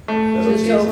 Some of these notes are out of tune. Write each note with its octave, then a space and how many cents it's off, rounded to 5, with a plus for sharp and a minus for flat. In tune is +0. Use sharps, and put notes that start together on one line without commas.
A3 +0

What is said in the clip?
Pero Su sí, show sí.